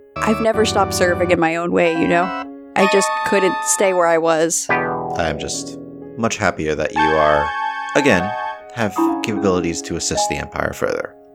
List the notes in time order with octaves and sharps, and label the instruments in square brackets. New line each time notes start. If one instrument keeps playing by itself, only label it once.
[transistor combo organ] D#2 C#5 E5 D6 E6
E2 G2 F#4 D5
G5 B5
C5 E5 F#5 B5 E6
[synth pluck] D#5 C#6 D#7 [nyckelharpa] A5 D#6
[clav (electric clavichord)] E2 B2 D3 B3 G4 B4
[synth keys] G#5 A5 C#6 G6 G#6
[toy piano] D4 E4 A#5 B5 C#6 D#6
C#4 G#4
D#5 G#5 C6